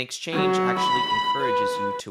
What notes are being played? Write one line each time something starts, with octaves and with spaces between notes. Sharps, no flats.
F#3
B5
B4